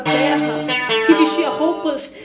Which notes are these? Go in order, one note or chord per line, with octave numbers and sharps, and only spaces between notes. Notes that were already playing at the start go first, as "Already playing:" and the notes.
D3
B3
A3
G3